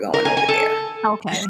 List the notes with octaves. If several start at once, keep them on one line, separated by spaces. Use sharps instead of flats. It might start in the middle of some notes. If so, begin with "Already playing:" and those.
A#4
G#5
G#5
A4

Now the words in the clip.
going over there. Okay.